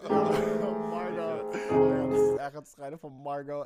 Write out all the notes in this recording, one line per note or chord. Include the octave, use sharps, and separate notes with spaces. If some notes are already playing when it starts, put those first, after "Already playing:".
G#2 E3 A3 G4
F2 C3 D#3 G#4
G#4